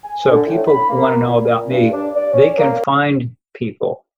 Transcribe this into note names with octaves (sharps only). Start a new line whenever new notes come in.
G#5
D3
A2
B5
A#3
A#2
G2
D4
D5
C#4
A#3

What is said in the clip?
So people who want to know about me, they can find people.